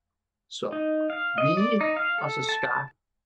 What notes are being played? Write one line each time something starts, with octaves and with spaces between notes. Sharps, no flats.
D#4
F5
D#5
D5
D#4
F5
A4
A5